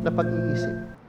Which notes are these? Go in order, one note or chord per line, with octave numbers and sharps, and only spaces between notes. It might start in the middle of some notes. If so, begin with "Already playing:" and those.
Already playing: A#2 F3 A3
C5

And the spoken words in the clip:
na pag-iisip.